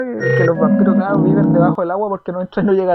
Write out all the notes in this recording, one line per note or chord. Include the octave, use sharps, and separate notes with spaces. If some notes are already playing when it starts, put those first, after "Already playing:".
C3 A#4 B4 A#6
G3 G#3 B3 C#5
D#3 E3 A3 C#4 D#4